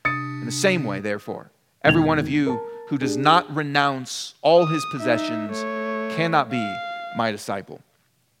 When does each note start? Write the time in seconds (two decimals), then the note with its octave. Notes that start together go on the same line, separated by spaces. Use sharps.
0.05 C3 D4 D#6 A6 C#7
1.85 E1 D#3 G#6 F7
2.46 A#4 A5
3.01 D4 G4 G#4
4.58 D#6
5.00 D#4 E5
5.49 A3 C#5
6.52 F5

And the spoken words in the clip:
In the same way, therefore, every one of you who does not renounce all his possessions cannot be my disciple.